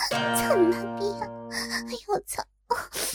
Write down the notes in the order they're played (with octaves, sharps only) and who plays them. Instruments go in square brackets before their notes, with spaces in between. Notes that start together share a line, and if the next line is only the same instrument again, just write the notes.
[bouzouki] A#2 A#3 F5 G5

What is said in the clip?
操你妈逼呀！哎呦我操！